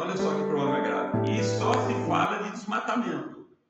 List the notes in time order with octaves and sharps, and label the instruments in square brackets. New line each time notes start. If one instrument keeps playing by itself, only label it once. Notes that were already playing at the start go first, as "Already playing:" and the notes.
[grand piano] G3 [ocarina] A4
[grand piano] D4
[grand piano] A2 [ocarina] G4
[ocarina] B4
[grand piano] B3 [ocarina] A4
[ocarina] G4
[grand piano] E3 [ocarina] D4